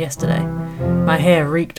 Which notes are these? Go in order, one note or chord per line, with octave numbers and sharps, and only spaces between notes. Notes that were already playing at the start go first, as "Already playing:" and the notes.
C2 C3 E3
F2 C3 F3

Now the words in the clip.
yesterday. My hair reeked